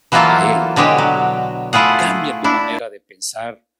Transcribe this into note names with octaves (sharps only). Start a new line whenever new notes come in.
E3 F#3 A#3 E4 F4 A4
B2 D3 G#3 G4 C#5
F#3
A3 E4 F4 G#4 F#5
D4 E4